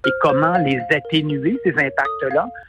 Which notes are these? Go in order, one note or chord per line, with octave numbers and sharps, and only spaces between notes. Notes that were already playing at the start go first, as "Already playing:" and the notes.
C5 F6
C5
F5
F5
A#4
A#4
A#4
C#5
A4 D#6
F5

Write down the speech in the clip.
comment les atténuer, ces impacts-là.